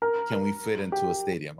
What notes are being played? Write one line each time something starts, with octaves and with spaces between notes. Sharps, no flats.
A#4
A#4
G4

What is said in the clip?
can we fit into a stadium?